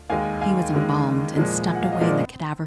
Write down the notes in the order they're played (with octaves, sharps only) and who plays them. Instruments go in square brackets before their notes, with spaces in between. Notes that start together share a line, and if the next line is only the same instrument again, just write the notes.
[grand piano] D#2 D#3 G#3 F5 G#5
F5 G#5
D#2 D#3 G#3
A#2 F3 G#3
G#5
F#5
F5
D#5
A#2 F3 G#3 A#4 D5